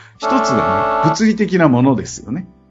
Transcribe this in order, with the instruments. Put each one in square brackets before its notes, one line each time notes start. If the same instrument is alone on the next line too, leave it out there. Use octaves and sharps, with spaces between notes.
[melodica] A3 C#4 D4 A4